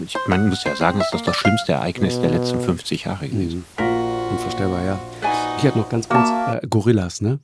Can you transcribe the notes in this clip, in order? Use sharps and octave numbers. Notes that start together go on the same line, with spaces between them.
C5
F#5
C5
C4
E5
A#3
D5
F5
B2
A#1 F4 F#4 A#4 B6
D#4 F#4 B4 D5 G#5
A#3 F#4 E5 A5